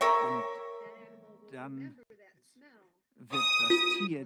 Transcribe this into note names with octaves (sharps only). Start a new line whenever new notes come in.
A#4 C#5 E5
D#6
F4